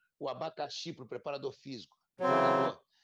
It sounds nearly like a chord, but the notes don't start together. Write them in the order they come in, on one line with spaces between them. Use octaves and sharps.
F#3 C4 C#3 E3